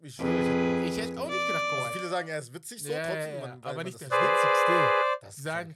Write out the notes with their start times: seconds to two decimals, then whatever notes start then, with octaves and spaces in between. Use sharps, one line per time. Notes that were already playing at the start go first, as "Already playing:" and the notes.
0.19 F2 G#4 B4
1.30 D5
4.11 G#4 B4 C5 D5